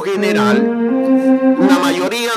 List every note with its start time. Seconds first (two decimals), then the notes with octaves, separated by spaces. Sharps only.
0.15 G#3
0.51 A#3
0.88 C4
1.63 C#4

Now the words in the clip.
general, la mayoría